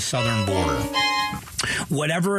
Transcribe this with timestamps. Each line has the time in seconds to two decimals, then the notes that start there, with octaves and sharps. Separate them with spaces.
0.16 C#5 B5 E6
0.49 C#4 D4 A#4
0.93 G#5 C6 A#6 C7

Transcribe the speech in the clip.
southern border whatever